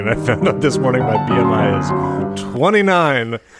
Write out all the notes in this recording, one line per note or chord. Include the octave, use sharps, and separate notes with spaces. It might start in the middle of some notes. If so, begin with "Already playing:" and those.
Already playing: G2
D#3 G3
G2
D#3 G3
G1 F#5
A5
F#2 F#3 D#6
C6
G1
D#6
F#2 F#3 C6
B5
G2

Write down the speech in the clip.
And I found out this morning my BMI is 29,